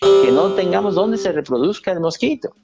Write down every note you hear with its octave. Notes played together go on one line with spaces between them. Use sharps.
C3 G3